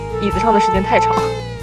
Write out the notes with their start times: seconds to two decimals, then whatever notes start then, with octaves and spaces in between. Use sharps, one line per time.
0.11 A4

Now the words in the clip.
椅子上的时间太长。